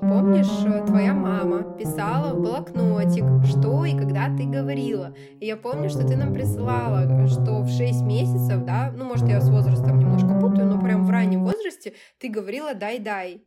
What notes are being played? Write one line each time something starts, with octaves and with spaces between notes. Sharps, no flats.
G3
G3
G#3
G#3
F#3
G3
F#3
F3
D#3
E3
F3
F3
F3
C3
C#3
D3
C3
G2
G#2
A#2
C3
C3
B2
B2
A#2
B2
C3
B2
C3
F#3
G3
G3
F#3